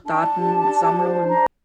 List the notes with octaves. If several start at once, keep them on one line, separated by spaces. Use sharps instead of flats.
D4 A5
G4
D4
C5
D4 A#5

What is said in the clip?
Datensammlungen